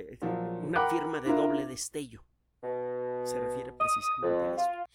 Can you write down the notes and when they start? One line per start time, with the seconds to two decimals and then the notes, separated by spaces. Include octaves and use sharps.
0.22 A#2 F3 F#3
0.76 A#4 F#5 G5 B5 D6 F#6
1.26 D4 E4 F4 A#4
2.62 B2
3.79 D#6
4.22 F2
4.58 F4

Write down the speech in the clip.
una firma de doble destello. Se refiere precisamente a esto.